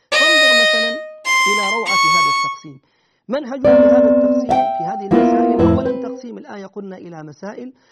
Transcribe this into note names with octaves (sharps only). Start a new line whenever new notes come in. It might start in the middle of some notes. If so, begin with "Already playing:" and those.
D#5
C6
C#6
B3 C4 D5
E5 F5 G5
A#3 B3 E4 F4 A#4 B4
F2 A2 E4 B4 E5
C4 B4